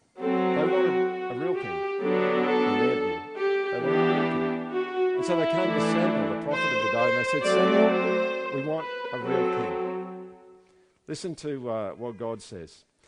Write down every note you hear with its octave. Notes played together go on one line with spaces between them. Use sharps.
F#3 C4 A4
F#4
F#4
G4
D3 F#3 B3 D4 A4
A4
G4
E3 B3 D4 G4
F#4
E4
E3 A3 D4
C5
C5
F#3 A3 C4 D5
C5
B4
F#3 C4 A4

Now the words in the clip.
They wanted a real king, in their view. They wanted a real king. And so they came to Samuel, the prophet of the day, and they said, Samuel, we want a real king. Listen to uh, what God says.